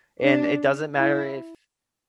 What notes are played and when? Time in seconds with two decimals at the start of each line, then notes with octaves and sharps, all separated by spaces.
0.23 D4
0.97 E4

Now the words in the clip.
and it doesn't matter if.